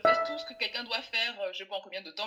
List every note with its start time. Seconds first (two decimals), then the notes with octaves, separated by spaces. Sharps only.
0.05 E5